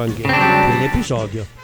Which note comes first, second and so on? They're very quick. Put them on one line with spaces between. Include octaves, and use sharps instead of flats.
C#3 C4 D4 F#3 G3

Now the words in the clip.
anche quell'episodio.